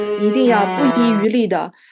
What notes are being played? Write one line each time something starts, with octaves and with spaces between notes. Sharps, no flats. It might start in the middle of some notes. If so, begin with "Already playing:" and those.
Already playing: G#3
F#3
E3